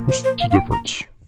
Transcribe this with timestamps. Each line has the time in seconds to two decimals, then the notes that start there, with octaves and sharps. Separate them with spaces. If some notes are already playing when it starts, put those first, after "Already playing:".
Already playing: A#2 F3 A#3
0.09 C5
0.24 C5
0.40 F5
0.51 F5
0.56 G5
0.72 A#5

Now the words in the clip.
What's the difference?